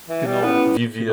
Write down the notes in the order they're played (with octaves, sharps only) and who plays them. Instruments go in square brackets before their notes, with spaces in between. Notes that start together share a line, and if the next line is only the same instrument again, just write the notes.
[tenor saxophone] E3
G3
[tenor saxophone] B3 [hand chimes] C#4 E4 B4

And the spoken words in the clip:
Genau. Wie wir.